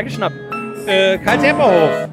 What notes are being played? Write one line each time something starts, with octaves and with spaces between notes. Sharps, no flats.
G#4
E6 E7
G#5 B6
F#2 D3 F3 C4 D4
G#4 B4 D#5 E5